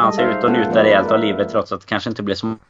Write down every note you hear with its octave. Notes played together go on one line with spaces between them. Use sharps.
G3 G#3 A4 D#5
D#4 C5 E5 F5
G#3 A#3 C#4 F4 A4 F#5
F3 G#3 A#3 B4 D5
B4
A#4 E5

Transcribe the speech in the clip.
Han ser ut att njuta rejält av livet trots att det kanske inte blir så